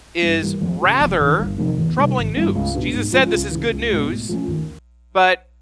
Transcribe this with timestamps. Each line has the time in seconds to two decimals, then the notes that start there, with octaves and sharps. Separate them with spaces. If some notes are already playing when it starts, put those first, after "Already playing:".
0.22 G2
0.42 E3 G3 A#3
0.61 F2
0.81 C#3 F#3
1.01 F1
1.20 D#2 D3
1.39 G1
1.58 F2 C3 D#3
1.78 E2
1.97 C3 D#3 G3
2.17 G#1
2.36 G2 E3 A3
2.55 C#2
2.74 B2 F#3 B3 D4
2.93 G#2
3.12 F3 G#3 C#4 F4
3.32 C#2
3.51 C#3 E3
3.71 C#2
3.90 B2 G#3
4.09 A2
4.29 F3 A3 C#4
4.48 D#2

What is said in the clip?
is rather troubling news. Jesus said this is good news, but